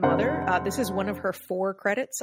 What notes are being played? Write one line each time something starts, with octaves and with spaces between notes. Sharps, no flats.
F1 D3 A#4 C5 F#5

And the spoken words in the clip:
mother. Uh, this is one of her four credits